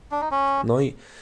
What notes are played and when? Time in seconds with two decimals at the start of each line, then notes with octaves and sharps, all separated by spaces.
0.11 D4
0.21 D#4
0.31 C#4